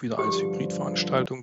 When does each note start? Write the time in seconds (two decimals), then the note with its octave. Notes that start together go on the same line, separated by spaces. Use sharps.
0.19 G2 D3 F3 G4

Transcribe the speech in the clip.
wieder als Hybridveranstaltung.